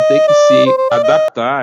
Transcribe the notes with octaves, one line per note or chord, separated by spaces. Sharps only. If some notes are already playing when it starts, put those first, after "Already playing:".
Already playing: D#5
D5
C5
C5
D5
D#5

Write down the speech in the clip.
ter que se adaptar